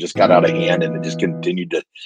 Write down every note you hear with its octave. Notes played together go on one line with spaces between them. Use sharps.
E3 B3 D#4 F4